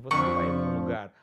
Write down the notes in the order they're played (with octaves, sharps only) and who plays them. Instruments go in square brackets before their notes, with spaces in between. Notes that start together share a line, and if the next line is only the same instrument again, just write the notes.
[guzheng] F2 D3 B5 [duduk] F3 [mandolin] C#6